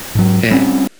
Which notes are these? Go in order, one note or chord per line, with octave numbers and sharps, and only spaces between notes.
G#2 F#3
G3 C4 C#4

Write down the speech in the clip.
예.